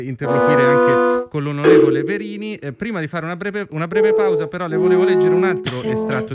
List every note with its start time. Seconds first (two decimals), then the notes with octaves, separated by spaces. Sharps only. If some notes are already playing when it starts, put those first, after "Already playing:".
0.25 A#2 B3
0.62 F4
1.64 D#4 E4 F#4 A4 A#4
3.92 E3 G#4 A4
4.71 G#3 F#4
5.82 F2 A3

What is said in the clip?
interloquire anche con l'onorevole Verini. Eh, prima di fare una breve, una breve, pausa però le volevo leggere un altro estratto